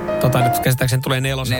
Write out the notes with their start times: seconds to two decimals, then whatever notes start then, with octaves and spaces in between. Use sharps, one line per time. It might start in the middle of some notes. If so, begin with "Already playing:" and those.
Already playing: G#1 G#2 F3
0.08 D#5
0.41 F5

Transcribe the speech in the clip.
tota nyt käsittääkseni tulee neloselta.